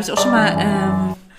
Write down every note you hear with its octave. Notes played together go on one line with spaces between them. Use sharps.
G3 D5
E3
F#2
F#2
F#2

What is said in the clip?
ich auch schon mal, ähm,